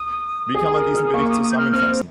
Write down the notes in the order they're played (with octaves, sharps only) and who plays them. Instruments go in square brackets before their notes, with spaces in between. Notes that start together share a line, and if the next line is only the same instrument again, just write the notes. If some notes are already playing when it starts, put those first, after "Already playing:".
Already playing: [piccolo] D#6
[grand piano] G#4
A#4
[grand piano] G#4 [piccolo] F6
[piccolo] D#6
[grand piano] A#3 [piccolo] C#6
[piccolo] D#6
D#6
G6
F6
[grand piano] C4 [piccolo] F6